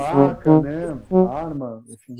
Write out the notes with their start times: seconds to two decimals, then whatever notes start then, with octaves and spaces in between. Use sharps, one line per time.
0.14 C#3
0.47 D#3
1.12 F#3